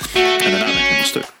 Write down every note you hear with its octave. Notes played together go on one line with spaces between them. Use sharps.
A3 F#4
A3
C#4